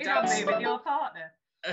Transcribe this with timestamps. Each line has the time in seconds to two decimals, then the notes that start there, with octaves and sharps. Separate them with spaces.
0.16 E5
0.23 D2 D3 F#3 F#5
0.47 D5
0.52 E5
0.66 A4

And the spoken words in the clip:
dad's me with your partner.